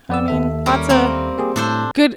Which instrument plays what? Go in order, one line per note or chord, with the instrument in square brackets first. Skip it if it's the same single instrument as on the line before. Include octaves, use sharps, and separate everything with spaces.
[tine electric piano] F2 D5 E6
D#2 A4 E5
[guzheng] G3 C#4 A#4
A#3 C4 A#4
[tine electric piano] A#3 G4 G#4
[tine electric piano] A2 [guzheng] D4 A4 C5